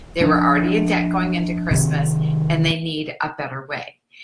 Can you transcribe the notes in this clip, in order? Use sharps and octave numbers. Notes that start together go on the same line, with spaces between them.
F3 A#3 D4
C3 D#3 F#3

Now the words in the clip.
They were already in debt going into Christmas, and they need a better way.